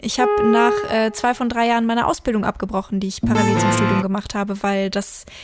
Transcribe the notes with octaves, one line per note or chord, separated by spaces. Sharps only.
G#4
A2 A#3
A4
E3 F3